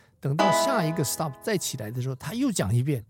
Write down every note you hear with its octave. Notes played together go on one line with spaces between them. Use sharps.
G#3 B3 E4 B4 E5